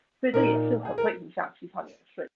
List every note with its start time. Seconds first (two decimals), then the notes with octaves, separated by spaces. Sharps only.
0.33 A#2 A#3 D#4 A#4
0.85 G#4
0.98 A#4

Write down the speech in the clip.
所以这个也是很会影响青少年的睡。